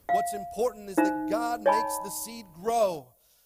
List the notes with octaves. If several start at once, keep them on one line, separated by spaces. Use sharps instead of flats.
F5
D#4 C5 E5 A#5
C#5 D#5 G#5 A5 B5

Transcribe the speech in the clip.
What's important is that God makes the seed grow.